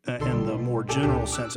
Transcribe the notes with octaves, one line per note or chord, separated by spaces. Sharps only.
B1 B2 D3 A4 C6
G3
B2
A1 A#2 G4 A4 G#5 D6
C#2 A#2 D4 G4
D6 E6 F#6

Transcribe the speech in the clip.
uh, in the more general sense